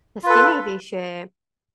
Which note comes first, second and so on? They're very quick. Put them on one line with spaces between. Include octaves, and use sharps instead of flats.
F4 B4 A4